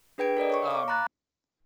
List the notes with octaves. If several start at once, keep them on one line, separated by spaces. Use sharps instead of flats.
D4 G#4 B4 G5 G#6 D7
A4 A#4 D5 D#5
C#5 C#6
F5 D6
A#5 B5 F#6 A6